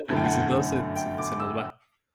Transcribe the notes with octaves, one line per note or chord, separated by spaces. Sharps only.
G1 F#2 D3 A3 E4 A5
G5
F#5
G5
G5
D6
E6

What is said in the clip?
porque si no se, nos va.